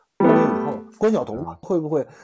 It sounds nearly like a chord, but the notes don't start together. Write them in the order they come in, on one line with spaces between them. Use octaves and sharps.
G3 B3 A3 G4